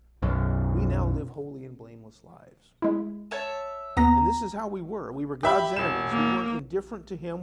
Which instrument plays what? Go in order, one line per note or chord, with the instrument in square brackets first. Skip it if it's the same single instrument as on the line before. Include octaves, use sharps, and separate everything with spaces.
[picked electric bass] B1 F#2
[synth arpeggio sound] G#3 E4
[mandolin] C#5 E5 A5
[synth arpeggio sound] D#2 B3 A#6 [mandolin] A#5
[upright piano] G4 E5 B5
E1 E7
[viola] A#3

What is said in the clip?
We now live holy and blameless lives. And this is how we were. We were God's enemies. We weren't indifferent to Him.